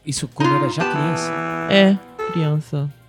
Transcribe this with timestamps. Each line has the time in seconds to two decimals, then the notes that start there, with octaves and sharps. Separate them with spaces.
0.40 D#4 F4
0.80 B3 G4 A5
0.95 E3
2.19 A4